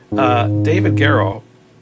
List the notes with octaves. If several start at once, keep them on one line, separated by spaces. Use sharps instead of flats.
G#2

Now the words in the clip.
uh, David Garrow,